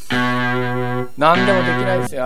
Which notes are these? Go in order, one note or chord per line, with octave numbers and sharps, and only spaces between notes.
B2
B2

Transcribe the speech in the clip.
何でもできないですよ。